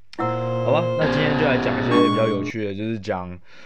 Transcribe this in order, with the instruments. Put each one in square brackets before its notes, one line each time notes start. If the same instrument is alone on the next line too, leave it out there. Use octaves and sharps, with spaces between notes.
[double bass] A#2 [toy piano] E4 F#5 E6 [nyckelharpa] C5
[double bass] A#1 [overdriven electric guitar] B2 C#4
[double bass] A#2 G#3 [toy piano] D4 G4 [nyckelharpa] C#6